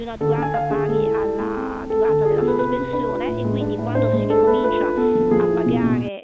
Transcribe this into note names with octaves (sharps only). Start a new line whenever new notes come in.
D3 A4
A4
D3 G#5
D3 F5
D3 G#4
G#3 A4
E4
E4
G#3
C4
C4
C4 A4
D3
F4 G#4
A4
B3
B4
C3 B4
C3
D4 B4
F4
A2
G#3
D4
A2
D4 C5
G#3
D4 A4
A3 B4
F4 B4
D4
B3 A4
F3
F3 G#4
E4
B2
B2